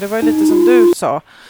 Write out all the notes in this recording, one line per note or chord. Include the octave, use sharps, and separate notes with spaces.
D#4
F4